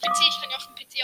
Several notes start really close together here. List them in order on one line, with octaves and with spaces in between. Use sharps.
F5 D#6 D6